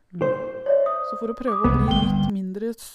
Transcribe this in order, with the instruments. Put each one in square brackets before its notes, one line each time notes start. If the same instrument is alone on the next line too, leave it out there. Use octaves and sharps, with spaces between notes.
[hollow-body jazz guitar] C5
[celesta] C#5 D5 E5
D#6
D6 D#6
[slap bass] C2 F#3 G#3 [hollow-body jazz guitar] B3
[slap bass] G1 [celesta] G5 G7